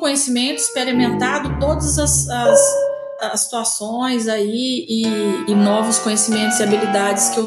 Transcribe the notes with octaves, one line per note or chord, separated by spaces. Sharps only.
A#4
G#1 A5
D2 C#3
C#5 D5 C6
A3 E4
F3 F#4 G4
C#3 A#3 F#5
G2 A3 A#3 E4 G5
A#2 D3 F#3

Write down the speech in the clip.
conhecimento, experimentado todas as, as as situações aí e, e novos conhecimentos e habilidades que eu